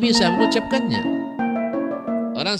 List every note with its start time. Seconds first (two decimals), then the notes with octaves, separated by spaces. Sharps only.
0.03 A#3
0.15 A#5
0.27 A5
0.37 C#4 E4 A#5
0.71 A#3 A#5
0.94 A#5
1.05 C#4 E4
1.39 A#3 G5
1.56 E5
1.73 C#4 E4 C#5
1.91 D5
2.07 A#3 E5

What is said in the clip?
bisa mengucapkannya. Orang